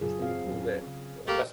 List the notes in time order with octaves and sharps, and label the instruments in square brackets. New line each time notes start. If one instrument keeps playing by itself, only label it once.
[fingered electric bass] F#2 C#3 [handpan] F#3 F4 G#4
[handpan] C4 F5
[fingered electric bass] D#2 F#3 C#4
C#3
[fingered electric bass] C2 [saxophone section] A3 A#3 G4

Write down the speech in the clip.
istriku kayak wah, Plus